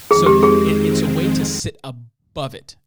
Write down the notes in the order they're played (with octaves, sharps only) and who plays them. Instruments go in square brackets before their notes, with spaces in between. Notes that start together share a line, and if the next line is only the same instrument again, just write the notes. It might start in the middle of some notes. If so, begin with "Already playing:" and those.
[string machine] F2 D#3 G#3 C4 [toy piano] G#4
[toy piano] G4
G#4